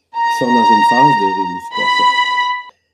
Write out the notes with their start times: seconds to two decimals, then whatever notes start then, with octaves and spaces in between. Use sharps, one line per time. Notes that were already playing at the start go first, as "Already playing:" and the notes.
0.17 A#5
1.74 B5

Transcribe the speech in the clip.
qui sont dans une phase de réunification.